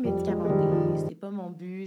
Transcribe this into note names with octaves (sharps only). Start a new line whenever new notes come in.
F2 G3
F3 G#3
G#3
D#3 G3
F3